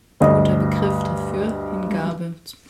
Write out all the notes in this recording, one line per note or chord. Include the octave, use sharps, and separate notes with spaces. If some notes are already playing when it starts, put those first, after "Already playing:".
D2 G2 D#5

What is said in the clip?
guter Begriff dafür, Hingabe mhm.